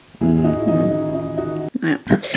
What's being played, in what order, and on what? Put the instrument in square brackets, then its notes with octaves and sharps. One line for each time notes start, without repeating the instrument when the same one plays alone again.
[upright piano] A1 E4 G#4
A1 G#4
D#4 F#4
A1 E4
D#4
D#3
A1 D#4
A1
D#4
A1
D#4 F#4
D#3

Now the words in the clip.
Mhm. Naja.